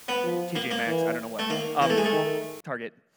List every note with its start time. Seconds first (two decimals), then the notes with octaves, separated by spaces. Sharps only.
0.08 B3
0.24 F3
0.55 A#3
0.71 A#3
0.87 E3
1.39 A3
1.49 D#3 A#3
1.81 E3 A#3
1.90 A3
1.97 G#3
2.05 A3
2.13 D#3